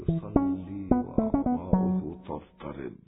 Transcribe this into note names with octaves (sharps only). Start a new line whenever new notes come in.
E3
C#4
B3
A3
C#4
B3
F#3